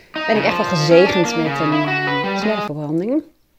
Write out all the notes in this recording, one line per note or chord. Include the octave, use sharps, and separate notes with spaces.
D#4
C#3
F3
C#4
D4
A#3
C#3
E4
F#4
B4
G3
G#3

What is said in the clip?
ben ik echt wel gezegend met een ehm, snelle verbranding.